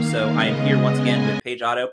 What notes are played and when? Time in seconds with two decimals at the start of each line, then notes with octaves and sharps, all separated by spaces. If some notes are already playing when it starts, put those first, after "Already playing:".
Already playing: D#3 A#3 F5
0.32 C#3 G#3 B3 D#5
0.96 G#5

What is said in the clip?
So I am here once again with Paige Otto.